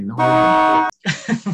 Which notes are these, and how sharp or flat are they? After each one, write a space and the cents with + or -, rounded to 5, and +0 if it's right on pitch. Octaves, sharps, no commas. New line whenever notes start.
D#4 +25 F#5 +0 C#6 +0